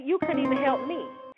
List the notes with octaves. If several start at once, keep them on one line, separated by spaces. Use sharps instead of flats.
D#4
C4
C4
C#5
C5